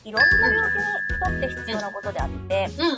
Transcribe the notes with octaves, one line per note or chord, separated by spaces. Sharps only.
G#6 A6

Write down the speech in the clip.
いろんな病気にとって必要なことであって。